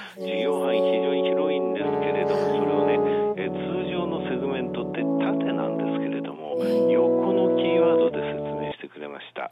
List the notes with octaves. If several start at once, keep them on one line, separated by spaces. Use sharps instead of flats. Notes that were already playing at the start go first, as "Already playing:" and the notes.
F#3 C#4 F#4 A4 C#5
F#2 D3 G#3 D4 G#4
E2 D3 F#3
E3 A3 C#4
B2 F#3 B3 E4 B4
D2 D3 A3 D4 A4